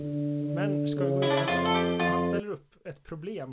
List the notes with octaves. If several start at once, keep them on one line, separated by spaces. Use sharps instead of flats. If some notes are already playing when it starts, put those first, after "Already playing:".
Already playing: D3
D3
C#3
E4
D4
E4
F2 F4
A4
G4
F2 F4